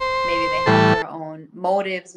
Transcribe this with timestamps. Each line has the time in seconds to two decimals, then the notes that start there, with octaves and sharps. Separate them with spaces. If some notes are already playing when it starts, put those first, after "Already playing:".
Already playing: C5
0.66 A2 E3 G3 A4